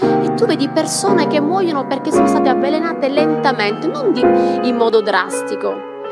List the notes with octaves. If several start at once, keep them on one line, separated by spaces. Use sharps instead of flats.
C3 D#3 A#3
C#3 G3 A#3
A#2 G#3 C#4 F4
D#3 A#3 D#4
A#2 G#3 C4 F4